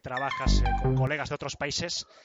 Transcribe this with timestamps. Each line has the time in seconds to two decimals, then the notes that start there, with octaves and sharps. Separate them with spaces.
0.17 A6
0.31 C6
0.46 G1
0.66 G5
0.84 C3